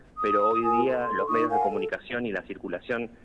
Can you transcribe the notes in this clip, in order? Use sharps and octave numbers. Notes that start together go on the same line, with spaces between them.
D#6
F4 A#4 G#5 D#6
A4 C6
D#4 C#6 D#6
A#4 F5 F#5 G#5
A4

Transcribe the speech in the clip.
pero hoy día los medios de comunicación y la circulación